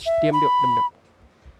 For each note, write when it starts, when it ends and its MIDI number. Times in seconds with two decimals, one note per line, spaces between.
0.06 0.30 76
0.33 0.86 83